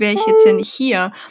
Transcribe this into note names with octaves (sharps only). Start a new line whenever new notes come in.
G4
A4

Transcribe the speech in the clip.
wäre ich jetzt ja nicht hier.